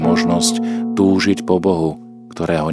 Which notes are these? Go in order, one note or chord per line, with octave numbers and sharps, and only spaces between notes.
B2 A#3 A4 C#6